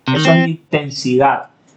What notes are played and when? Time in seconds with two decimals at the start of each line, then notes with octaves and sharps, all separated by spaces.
0.08 C3
0.16 D#3
0.25 C4